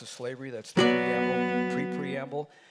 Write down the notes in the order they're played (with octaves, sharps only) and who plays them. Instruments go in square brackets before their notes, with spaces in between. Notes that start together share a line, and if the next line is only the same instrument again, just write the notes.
[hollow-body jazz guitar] F#3 F#4 D5 [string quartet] B3